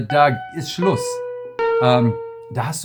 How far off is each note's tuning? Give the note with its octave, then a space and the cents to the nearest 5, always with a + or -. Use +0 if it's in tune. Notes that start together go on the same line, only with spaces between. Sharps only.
F#5 +25
B4 -10
A#4 -30